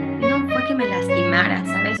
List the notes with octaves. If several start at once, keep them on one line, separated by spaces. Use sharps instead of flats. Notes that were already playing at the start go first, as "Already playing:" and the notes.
Already playing: F#2 D#3 F#3 C#4
C#5
D#5
G#2 F#3 C#4 B4
C#5
E5